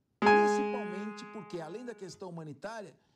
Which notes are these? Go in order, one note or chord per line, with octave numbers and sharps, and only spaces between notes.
G#3 G#5